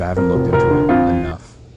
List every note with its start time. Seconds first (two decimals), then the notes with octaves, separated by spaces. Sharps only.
0.17 F2 A#4
0.35 F1
0.52 F1 A#4
0.70 D3
0.89 F2 F4